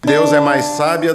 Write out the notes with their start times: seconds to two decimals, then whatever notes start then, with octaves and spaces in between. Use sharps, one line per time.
0.07 D4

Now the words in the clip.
Deus é mais sábia